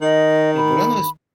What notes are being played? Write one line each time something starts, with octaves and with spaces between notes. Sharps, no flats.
D#3 D#5
B5